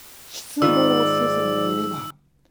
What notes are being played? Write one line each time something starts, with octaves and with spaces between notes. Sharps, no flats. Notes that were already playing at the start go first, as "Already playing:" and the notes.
G#2 D#3 F4 B4 D5 E6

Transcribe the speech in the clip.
失望せずにいれば